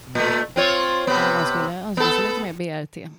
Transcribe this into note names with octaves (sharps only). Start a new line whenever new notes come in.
A#2 A3
C4 F4 C#5
C3 B3
B3 A4